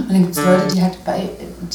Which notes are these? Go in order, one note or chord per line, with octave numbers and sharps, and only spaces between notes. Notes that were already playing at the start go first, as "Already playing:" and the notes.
D3